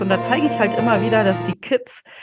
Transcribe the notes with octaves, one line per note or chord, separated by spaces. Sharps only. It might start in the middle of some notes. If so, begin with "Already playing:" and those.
Already playing: A#2
A#3 C5
A#3
A#3
A#3
A#2 A4
A#2
A#3
F3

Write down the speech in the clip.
Und da zeige ich halt immer wieder, dass die Kids,